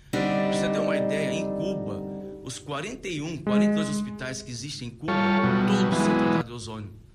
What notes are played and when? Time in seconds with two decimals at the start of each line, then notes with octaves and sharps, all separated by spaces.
0.13 D3 G3 C4 D4 D#4
3.47 G#3
5.08 G3 F4 A4 C#5
5.43 B2 F#3 G3
5.92 E3 F#3 G#3 B3